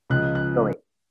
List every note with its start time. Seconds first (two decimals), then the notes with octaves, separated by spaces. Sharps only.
0.10 C#2 C#3 F3 G#3 F#6
0.35 F#6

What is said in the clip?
各位，